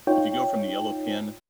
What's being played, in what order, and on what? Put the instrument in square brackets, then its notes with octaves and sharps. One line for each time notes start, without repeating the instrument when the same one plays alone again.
[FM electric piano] D#4 F4 C#5 G5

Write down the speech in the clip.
If you go from the yellow pin